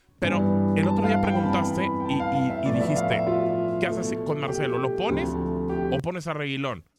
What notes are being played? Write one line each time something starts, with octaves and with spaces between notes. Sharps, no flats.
G2 E3 G3 B3
A5
F5
G5
B5
F2 E3 B3 A5
B5
G5
A5
F5
F5
E5
A2 F3 B3 D5
E5
F5
E5
F4
B2 A3
G4
D2 C3 F3 A3
G4